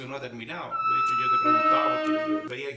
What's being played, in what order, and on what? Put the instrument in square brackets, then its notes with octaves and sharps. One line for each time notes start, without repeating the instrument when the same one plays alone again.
[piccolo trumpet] E6
[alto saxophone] D#4